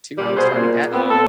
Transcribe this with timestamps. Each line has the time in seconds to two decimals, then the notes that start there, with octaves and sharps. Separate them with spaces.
0.17 A#2 G3
0.36 B2 G#4 C5
0.54 A#2
0.91 B3 C4
1.10 A4